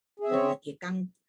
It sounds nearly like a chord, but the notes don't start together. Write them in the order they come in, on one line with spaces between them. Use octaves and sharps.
G#4 E5 C4 C#5